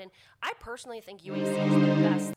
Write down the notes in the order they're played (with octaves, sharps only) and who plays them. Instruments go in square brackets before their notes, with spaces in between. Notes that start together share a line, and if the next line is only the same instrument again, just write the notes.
[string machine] D3 G3 D#4 C5